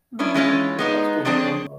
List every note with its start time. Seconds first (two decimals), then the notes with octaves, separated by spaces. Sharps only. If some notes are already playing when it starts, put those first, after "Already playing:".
0.19 B3 C#4 D4 E4
0.34 E3 G#3 C#4 F4
0.79 G#3 B3 D#4
1.25 D3 F3 C4 D4 G#4 C5